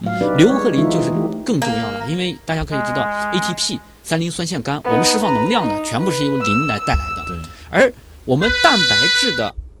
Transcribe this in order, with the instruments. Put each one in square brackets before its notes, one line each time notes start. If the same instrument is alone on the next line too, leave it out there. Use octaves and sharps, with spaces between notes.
[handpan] F#3 F5
D4 D#4 G4 B4 D5
G#3 C#5
E3 G#3 C4 D#4 F4 E5
E3 A3 G4
[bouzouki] A#3
[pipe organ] G#3
[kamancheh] B3 D#4
B4 A#5
D#4
B4
E6
E6
[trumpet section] B4